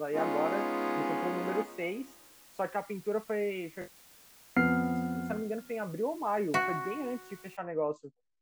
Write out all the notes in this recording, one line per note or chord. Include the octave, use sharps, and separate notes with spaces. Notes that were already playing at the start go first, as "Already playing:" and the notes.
G#3 B3 C#4 D#4 F4 G#4
F2 B3 F6 C7
F#4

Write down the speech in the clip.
Aí agora ele foi pro número 6, só que a pintura foi, foi se não me engano, foi em abril ou maio, foi bem antes de fechar negócio.